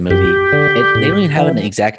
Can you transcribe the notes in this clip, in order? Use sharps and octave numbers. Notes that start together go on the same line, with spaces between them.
F#2 G4
D3
A2
E3